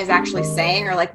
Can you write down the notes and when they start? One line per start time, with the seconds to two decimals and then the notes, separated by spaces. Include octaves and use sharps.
0.09 G#3 C4 D4 G4 G#4
0.35 D#3 A#4 D#5 C#6
0.60 C#5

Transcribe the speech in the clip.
is actually saying or like